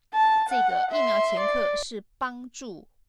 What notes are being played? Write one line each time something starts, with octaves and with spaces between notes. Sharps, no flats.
A5
F#5
E5 C6
D5